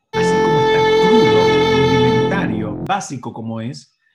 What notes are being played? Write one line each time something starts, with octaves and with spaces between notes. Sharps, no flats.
F1 A4